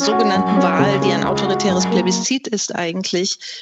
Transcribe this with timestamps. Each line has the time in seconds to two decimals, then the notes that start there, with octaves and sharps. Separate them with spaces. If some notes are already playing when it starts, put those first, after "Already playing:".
Already playing: C#4
0.12 F#4
0.35 F#2
0.57 C#4
0.79 C#3
1.02 G#3
1.24 C#2
1.45 F#4
1.68 F#2
1.91 A#3